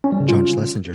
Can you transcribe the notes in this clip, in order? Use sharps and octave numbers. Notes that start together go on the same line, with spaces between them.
C#4
G3
C#3
F4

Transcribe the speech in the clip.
John Schlesinger.